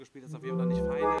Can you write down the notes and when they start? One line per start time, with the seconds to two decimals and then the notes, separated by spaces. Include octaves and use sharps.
0.25 D#3
0.41 F3 G4
0.56 B4
0.72 C#2
1.00 D#4 G#4 D6